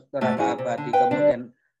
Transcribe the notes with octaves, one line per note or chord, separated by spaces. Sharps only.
G#2 C3 A3 F#4
G#2 F3 F#3 C#4 E4 G#4
C3
D3
B4 F5 G5
D3 G3 D4